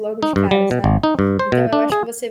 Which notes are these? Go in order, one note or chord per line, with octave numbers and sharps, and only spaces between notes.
D#4
G2
G3
B2
G#1
D#4
G2
C5
B2
D4
G#4